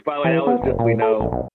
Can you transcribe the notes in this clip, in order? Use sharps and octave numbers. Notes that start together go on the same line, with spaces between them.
E3
B3
F#1
A#2
A4
A#1
B1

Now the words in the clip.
By the way, that was just we know,